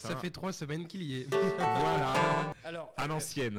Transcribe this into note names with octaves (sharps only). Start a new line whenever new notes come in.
F#3 A3 G4
F#4 A4
D3 D#3 F3 G3 E4 F5